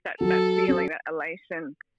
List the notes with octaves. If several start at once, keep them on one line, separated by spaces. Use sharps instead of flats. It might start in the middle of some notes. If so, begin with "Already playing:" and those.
F#3 A4
C#4